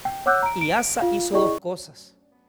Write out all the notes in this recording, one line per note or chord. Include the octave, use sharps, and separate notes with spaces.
G5
C#5 F#5 D6 E6 F#6 G6
A#5 D7
D7
F4 F5
E4 G#4 D5 D#5 G5 C#6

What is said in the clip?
Y Asa hizo dos cosas.